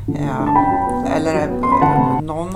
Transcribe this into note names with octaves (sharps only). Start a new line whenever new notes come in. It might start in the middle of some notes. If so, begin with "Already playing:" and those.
D3
A3
D4
A5
F#2 G5 B5
F#3
B3
F#2
F#2
F#3
B3
F#2 C6
B5
D2 F#5 A5
C3